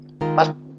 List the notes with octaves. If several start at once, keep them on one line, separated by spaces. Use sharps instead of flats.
D#3 G#3 F4 A#4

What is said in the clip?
vas,